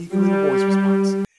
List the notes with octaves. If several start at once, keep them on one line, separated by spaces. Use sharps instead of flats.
G3